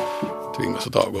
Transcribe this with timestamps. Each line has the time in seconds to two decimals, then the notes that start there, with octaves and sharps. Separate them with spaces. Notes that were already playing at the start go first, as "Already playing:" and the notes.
Already playing: F#3 D4 D5
0.28 A3
0.66 A3